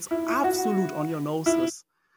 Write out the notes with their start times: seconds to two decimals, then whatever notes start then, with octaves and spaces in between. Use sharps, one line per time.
0.11 E4
0.27 E4
0.44 F#4
1.46 E4